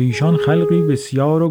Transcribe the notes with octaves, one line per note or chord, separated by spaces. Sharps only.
G#4